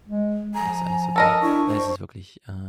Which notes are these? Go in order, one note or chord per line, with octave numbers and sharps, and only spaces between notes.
G#3
F3 G#5 A#5
A4 A#4 D#5
D4 E4 C#6
C5